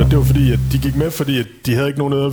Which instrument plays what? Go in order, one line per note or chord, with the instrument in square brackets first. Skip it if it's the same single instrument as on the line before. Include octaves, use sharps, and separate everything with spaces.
[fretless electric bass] C2